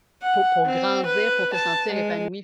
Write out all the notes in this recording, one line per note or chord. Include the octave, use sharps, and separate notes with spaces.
F#5
C4
B4
A5
G#3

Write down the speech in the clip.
pour, pour grandir, pour te sentir épanoui.